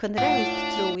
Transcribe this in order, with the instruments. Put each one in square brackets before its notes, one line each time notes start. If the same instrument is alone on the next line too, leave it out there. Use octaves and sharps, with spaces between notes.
[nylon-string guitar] A2 F4 [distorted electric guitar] D4 [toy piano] F#5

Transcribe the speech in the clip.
generellt tror